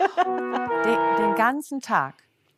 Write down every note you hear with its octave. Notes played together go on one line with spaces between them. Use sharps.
B3 F#4
E3 A#4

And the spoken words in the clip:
den, den ganzen Tag.